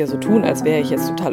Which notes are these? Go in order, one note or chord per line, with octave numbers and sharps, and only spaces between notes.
C3
E3
C3
B3
C3
E3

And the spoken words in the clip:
ja so tun, als wäre ich jetzt total